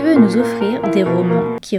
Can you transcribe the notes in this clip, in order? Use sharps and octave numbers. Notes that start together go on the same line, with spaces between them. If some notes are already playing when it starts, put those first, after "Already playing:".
Already playing: A#2 C#4
A#2
A#3
A#4
E4
B2
A#3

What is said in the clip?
veut nous offrir des romans qui